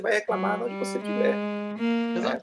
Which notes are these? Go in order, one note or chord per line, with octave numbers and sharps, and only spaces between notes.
F#3
G3
G#3
A#3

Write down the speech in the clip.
vai reclamar onde você estiver. Exato. Né?